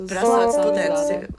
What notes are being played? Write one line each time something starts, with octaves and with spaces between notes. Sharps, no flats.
A#3
D4
D4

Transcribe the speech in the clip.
uz Prasot studentus,